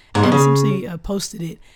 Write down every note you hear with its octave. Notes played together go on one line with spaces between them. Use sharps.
G#2
B2
C#3